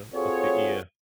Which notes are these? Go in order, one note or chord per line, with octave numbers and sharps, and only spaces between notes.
C4 F4 F#4 G#4 A4 C#5